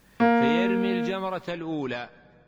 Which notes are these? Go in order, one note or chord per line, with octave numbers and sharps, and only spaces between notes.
A#3